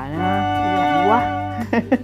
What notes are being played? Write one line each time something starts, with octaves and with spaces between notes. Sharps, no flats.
D4 F#5